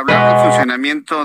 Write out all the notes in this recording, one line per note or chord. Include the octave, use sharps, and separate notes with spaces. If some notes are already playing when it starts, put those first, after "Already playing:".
B2 G#3 B3 B4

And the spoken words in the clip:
hablar del funcionamiento